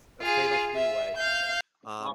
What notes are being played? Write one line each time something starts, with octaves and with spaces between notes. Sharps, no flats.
F4 G#4
E5
F5 G6